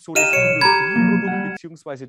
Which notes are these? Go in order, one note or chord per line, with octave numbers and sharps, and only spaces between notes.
G4 D#5 F5 F6 D#7 E7
B1 C#5 C#7
G4 A#5 B5 G#6
F3 F#3 A#3
G3 F#5